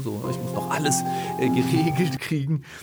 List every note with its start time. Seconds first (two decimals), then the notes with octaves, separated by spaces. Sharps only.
0.23 F2 C3 F3 C5 C6
0.54 G#4 G#5
0.84 F2 C3 F3 G4 G5
1.04 G4 G5
1.24 G#4 G#5
1.45 F2 C3 F3 G#4 G#5
1.75 G4 G5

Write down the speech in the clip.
so. Ich muss noch alles äh, geregelt kriegen,